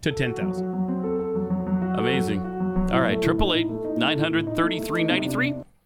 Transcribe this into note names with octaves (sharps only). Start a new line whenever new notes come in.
A4
F#4
F#3
F#4
F#3
C4
A4
A4
F#3
F#3
F#3
F#4
A4
F#3
F#4
F#4
F#3
F#3
A2
A3
A2
D#4
A2
A3
D#4
A3
A2
A2
D#4
A3
A3
D#4
C3
D4
C3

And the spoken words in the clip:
to ten thousand. Amazing. All right, 888 900 3393